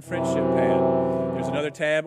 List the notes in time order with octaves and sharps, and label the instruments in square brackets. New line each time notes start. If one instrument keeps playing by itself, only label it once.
[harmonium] F#2 C3 E3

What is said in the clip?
friendship pad. There's another tab